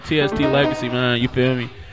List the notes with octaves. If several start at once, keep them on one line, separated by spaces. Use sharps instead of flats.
G3
A3
D#4
B3
D#4